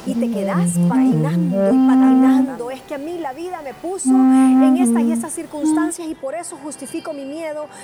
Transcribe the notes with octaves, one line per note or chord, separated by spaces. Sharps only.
G3
A#3
G3
F3
F3
C4
D#3
F3
G3
C4
C4
C4
A#3
D#4